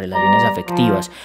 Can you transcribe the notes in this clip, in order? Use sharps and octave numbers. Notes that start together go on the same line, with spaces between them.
G3 B3 D5 A#5
F3